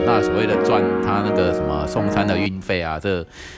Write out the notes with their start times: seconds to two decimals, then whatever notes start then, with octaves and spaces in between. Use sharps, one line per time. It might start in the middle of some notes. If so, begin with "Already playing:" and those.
Already playing: F#3 D#4 A#4 C#5
0.52 G#2 F#3 A#3 C#4 A#4
1.24 F#3 D#4 A#4 D#5
1.96 F#2 D#3 G#3 D#4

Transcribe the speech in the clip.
那所谓的赚他那个什么送餐的运费啊，这